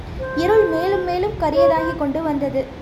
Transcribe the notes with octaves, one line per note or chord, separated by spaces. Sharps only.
C5
C#5
C5